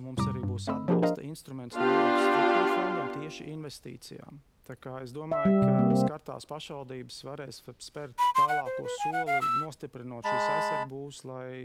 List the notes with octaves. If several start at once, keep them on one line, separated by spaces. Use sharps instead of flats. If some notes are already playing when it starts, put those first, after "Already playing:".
F2 A2 C3 G3 A#5 D6
G2
A3 C4 D#5 B5 E6
F3 A#3 D4 G4 G#4 A#4
D4 A#4 C5 D#5 F5 A#5
B3 D4 F4 G4 F5 C6
E5
G3
C3
A#3
C4
B5
C6
F#5
C5
B4
G#5
F#5
F5
E6
G#3 A5 B5